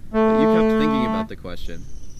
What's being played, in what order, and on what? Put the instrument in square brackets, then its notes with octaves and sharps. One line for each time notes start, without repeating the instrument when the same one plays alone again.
[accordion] A3